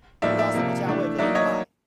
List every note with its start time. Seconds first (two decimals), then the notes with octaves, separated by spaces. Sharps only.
0.22 A2 F3 A#3 D#4 D5 E5
0.38 D5 E5
0.54 C3 F3 A#3
0.86 E3 A3 D4
1.19 F#3 A#3 D#4 D5 E5
1.35 C#5 D#5